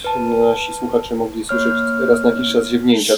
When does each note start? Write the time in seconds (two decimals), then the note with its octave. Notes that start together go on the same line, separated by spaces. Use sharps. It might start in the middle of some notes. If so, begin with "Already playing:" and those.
0.04 B4 A5
1.49 A#3 C#5 F6